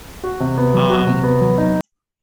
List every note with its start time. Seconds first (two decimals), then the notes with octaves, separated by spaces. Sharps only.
0.24 F#4
0.40 C3
0.57 B3
0.74 F#3
0.90 F#4
1.07 C3
1.23 B3
1.41 F#3
1.58 D#4